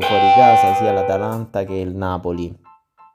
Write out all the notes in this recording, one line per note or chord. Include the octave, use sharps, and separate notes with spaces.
B4 G5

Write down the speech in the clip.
fuori casa sia l'Atalanta che il Napoli.